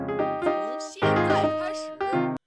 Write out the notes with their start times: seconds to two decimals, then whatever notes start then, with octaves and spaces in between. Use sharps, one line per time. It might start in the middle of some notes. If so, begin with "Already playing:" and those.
Already playing: F2 C#3 G#3 C#4
0.08 G#4
0.19 D#4 G4
0.42 F4
0.46 D#4 G4
1.02 G#2 D#3 G#3 C4 G4 A#4
1.16 F4 G#4
1.30 D#4 G4
1.44 D#4
2.01 G4
2.13 C3 D#3 F4